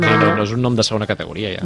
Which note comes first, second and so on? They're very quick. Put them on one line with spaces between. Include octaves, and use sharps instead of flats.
D#4 D3 A#3 F#3 C4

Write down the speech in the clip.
no, O sigui, no, no. no és un nom de segona categoria, ja.